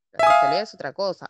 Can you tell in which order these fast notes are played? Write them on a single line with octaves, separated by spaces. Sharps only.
E5 G#5 D#6 F5